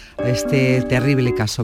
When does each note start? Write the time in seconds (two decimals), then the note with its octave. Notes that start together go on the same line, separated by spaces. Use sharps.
0.19 D4 G4 D5
0.45 B3
0.72 D4 G4
0.99 D4
1.26 F#4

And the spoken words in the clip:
a este terrible caso.